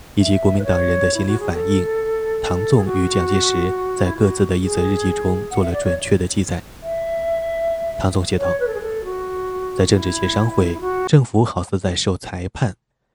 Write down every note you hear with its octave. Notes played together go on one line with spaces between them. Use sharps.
E5
B4
C#5
E4
F#4
G#4
A4
G#4
F#4
E4
F#4
G#4
F#5
E5
D5
C#5
E5
C#5
B4
A4
G#4
A4
F#4
E4
E4
F#4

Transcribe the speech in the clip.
以及国民党人的心理反应，唐纵与蒋介石在各自的一则日记中做了准确的记载。唐纵写道。在政治协商会，政府好似在受裁判，